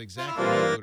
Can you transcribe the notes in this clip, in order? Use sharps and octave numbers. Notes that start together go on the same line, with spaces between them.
F4
E4
E3 G3 A#3 C4 D4 F4